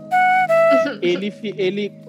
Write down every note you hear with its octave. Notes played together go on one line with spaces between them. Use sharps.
F#5
E5